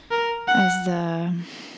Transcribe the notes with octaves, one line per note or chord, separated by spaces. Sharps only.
A#4
F#5